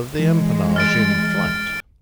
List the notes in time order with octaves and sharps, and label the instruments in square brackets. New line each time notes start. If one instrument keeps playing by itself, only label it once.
[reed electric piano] E3 [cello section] G#3
[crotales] F6 A6 D7